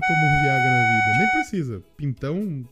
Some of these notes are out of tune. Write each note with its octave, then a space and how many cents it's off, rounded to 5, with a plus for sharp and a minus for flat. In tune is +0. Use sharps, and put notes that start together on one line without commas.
F#5 +15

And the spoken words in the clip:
tomou um Viagra na vida. Nem precisa. Pintão